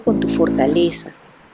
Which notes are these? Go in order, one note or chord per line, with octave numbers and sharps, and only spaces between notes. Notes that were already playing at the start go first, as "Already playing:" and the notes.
A1